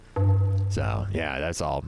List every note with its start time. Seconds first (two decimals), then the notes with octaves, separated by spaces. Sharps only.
0.16 G2